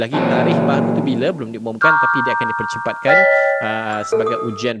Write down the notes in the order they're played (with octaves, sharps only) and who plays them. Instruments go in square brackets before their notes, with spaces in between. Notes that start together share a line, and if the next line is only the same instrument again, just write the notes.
[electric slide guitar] A#2 E3 F#3 C4 C5 A5
[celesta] A#5 C#6 D6 F6 G6
C#5 D#5 G5 F6 A6 B6
[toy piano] E6
A4
D#6